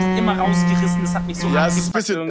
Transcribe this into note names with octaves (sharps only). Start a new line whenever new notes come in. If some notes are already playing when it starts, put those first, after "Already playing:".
Already playing: F#3
F3
F3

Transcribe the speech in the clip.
Wird immer rausgerissen. Das hat mich so Ja, es ist ein bisschen, irgendwie.